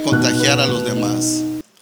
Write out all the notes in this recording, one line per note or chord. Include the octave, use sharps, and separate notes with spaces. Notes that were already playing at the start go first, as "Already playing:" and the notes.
Already playing: D#4
B2 F#6
B3
B2
D#4